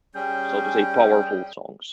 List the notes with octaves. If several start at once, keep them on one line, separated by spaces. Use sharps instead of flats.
G3 C#4 G#4 G5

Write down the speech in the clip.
so to say powerful songs.